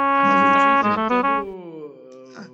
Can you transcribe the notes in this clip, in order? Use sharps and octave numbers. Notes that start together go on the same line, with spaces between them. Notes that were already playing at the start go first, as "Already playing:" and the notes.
Already playing: C#4
G#3
A3
B3
C#4